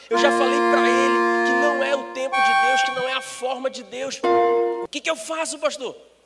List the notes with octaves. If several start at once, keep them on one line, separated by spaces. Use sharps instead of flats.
A#3 F4
G5 C#6
F4 A#4 F5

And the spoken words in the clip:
Eu já falei para ele que não é o tempo de Deus, que não é a forma de Deus. O que, que eu faço, pastor?